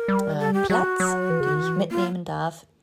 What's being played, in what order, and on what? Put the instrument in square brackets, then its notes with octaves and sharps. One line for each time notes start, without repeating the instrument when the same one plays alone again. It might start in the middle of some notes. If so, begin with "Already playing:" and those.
Already playing: [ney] A#4
[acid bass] G3
[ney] A4
G4
[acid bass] F#3 [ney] F#4
[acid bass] F#3
E3
C#3
D3
D#3
E3
[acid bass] A#3 [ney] F4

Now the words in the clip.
äh, Platz, die ich mitnehmen darf